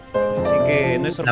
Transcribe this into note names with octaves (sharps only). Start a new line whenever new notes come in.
G#3 C5
F2
D5
C3
F3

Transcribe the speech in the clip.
Así que no es sorpresa.